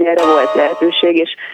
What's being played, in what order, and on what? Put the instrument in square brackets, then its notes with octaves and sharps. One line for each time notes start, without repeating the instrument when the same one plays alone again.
[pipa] D3 C#5 D#5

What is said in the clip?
erre volt lehetőség, és